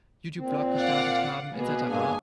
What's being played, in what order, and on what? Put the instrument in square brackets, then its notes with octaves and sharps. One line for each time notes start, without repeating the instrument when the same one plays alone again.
[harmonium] A#2 C4
[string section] D5 F5 F#5
[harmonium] B2 [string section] A#3 B3 G#4
[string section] G2 G#5 [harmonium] A#3 D4 G#4